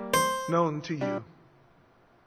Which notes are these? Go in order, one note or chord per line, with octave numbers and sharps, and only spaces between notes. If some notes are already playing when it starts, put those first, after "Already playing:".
Already playing: G3 A#3
C5
G3 D4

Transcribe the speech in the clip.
known to you.